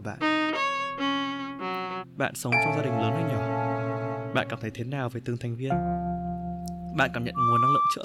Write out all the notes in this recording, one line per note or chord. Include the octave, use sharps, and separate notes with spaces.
D#4
C#5
C#4
F#3
A#2 A3 C#4 F5 G#5 A5 D7
D2 F3 F5
D6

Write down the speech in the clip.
bạn. Bạn sống trong gia đình lớn hay nhỏ, bạn cảm thấy thế nào về từng thành viên? Bạn cảm nhận nguồn năng lượng chữa